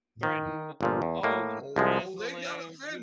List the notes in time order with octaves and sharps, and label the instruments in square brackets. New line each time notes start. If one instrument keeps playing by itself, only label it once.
[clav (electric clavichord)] D#3
G1 A#2 F3
E2
A2 A#3
C2 F3 G#3